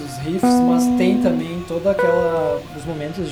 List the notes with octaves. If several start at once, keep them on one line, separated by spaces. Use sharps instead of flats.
B3
B4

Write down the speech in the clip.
os riffs, mas tem também toda aquela os momentos